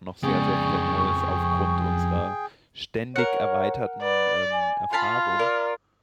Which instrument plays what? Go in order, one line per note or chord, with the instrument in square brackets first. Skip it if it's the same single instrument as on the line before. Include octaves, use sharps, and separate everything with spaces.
[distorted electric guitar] F2 D5 [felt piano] C#3 G#3 B3 [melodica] G#4 G5 [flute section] C#6
[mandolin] A#4 F#5 [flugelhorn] C#5
[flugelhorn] B4 [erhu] D5
[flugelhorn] G#5
[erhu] F4 [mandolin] F5 A5 B5
[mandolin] A#4 [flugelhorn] D5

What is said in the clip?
noch sehr, sehr viel Neues aufgrund unserer ständig erweiterten ähm, Erfahrung